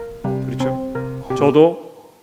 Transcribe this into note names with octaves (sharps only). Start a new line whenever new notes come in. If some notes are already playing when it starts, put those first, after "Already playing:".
Already playing: A#4
C3 G3
C4
C3 A#4
C3 G4
A#2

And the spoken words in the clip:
그렇죠? 저도